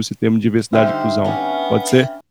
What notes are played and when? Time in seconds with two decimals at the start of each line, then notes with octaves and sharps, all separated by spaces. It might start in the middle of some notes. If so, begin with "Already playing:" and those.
0.73 D3 G3 D#4 C5 E5 G5 F6
1.25 B3 C#4 D4